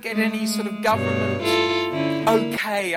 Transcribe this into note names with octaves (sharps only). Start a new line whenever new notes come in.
G#3 A3
G#3
G2 B2 C#5
E4 F4 A4
D3 C#4 E4
A#3 E4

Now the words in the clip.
get any sort of government okay.